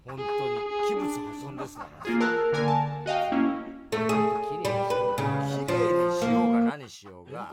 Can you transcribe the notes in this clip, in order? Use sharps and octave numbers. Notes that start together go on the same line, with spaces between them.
G#4
G#4
D4
A#3 F4 G#4
A#4 A5 E6 F#6
D3 A#3 A#4 G#5
A5
F#4 D#5 F5 G5
A#3 C#4 E4
A3
G#4
G3
B4
C#3
F3
A#3